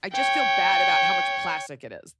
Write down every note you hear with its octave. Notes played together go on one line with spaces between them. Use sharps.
C#5 G5